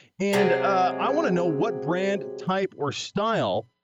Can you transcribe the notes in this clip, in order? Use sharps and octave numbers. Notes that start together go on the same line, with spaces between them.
C3 F#3 G#3 C4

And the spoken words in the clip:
and uh, I want to know what brand, type, or style